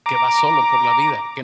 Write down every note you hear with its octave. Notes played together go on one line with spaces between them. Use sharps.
A#5 D6